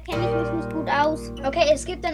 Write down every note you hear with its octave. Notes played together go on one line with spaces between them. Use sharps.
A#2 D#3 G3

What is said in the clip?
kenne ich mich nicht gut aus. Okay, es gibt dann